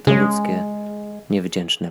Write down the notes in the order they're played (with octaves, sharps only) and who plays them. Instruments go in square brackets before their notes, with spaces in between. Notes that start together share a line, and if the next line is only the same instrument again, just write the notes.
[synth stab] C#3 [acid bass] G#3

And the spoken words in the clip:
to ludzkie, niewdzięczne